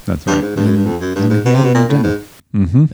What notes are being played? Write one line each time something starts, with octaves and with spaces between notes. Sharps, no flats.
G2
G#2
G2
F#2
G2
F2
F#2
G2
G#2
B2
C3
B2
A#2
A2
G#2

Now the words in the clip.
that's right. And I mean, he had an agenda, Mm-hmm.